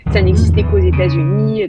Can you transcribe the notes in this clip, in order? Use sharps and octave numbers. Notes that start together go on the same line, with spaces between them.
G#1 E2 G2 F3
E2 E3
C#3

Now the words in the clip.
Ça mmh. n'existait qu'aux États-Unis.